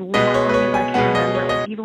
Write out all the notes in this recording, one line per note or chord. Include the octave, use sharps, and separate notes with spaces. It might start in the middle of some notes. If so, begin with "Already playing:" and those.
B2 G#3 B3 D#5
C#5
B4
C#5
G#5
B2 G#3 B3 F#5
D#5
C#5
D#5